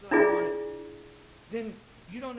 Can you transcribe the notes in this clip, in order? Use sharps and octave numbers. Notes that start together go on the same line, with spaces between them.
D4 E4 F4 G#4 D5